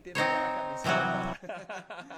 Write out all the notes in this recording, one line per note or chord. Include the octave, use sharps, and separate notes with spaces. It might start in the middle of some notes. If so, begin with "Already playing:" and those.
C4 D#4 C5 C#5
C3 E3 F#3 G3 F#4